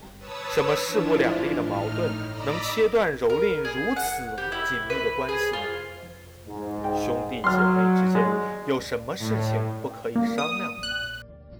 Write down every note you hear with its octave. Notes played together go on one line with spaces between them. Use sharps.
B4 C#5 A5 D#6 E6
E3 F3 D4 E4 F4
A2 D#4 F6
D5 D#5 A#5 B5 D6 E6
A#4
G#4
F#5
G4
E4
B4
G#4
F4
G#2
G5
F#3 C6 F6
G#3
A2
A#3
D#6
F#6